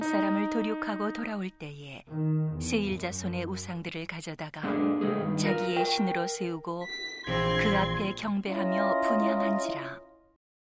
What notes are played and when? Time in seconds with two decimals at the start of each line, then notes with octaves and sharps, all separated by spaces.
0.01 D#4
2.09 D#3
2.53 E2
2.89 F#2
4.63 F#2 A#2 D3 G#3 D4
5.01 C3 G#3 A3 G#4
5.18 G2 D#3
5.43 F4 A#4
5.76 A#4 G5
6.83 B6
7.27 A#1 E3 C4 C6 E6 G#6
8.46 C#4 E4 F4 A#4 D#5